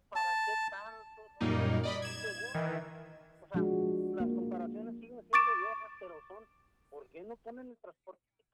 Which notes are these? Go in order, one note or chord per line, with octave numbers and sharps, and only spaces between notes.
A5
F#2 A#2 G3 A#3 D#4
D5 D#5 B5
G#6 E7
D#3 E3
F3 G#3 D4 F#4
A#3
C#6 D6 A6 D7 E7